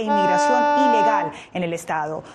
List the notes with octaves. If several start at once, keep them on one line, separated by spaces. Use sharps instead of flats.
D4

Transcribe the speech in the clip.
inmigración ilegal en el estado.